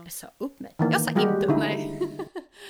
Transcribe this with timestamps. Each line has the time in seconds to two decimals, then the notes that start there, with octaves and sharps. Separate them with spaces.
0.79 D#3 E3 A#3
1.16 G3 G#3 F#4 G4
1.48 D3 D#4 E4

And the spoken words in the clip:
Jag sa upp mig? Jag sa inte upp mig. Nej.